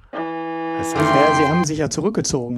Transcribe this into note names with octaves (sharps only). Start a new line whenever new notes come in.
E3
D3 D#3 A3 G5 C6